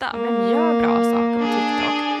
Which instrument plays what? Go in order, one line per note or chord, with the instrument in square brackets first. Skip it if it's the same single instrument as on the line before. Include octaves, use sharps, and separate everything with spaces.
[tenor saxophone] A#3
[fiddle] D4 G#4